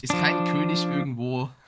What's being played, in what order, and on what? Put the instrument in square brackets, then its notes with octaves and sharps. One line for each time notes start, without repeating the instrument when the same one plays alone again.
[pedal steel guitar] F3 D4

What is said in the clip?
ist kein König irgendwo